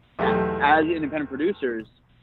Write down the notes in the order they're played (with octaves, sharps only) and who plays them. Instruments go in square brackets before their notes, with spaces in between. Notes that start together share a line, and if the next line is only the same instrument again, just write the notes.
[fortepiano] B1 E2 G#3 A3 G4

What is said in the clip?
as independent producers